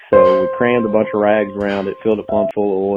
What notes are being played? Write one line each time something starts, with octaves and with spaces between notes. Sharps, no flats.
C5
E5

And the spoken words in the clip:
So we crammed a bunch of rags around it, filled it plumb full of oil,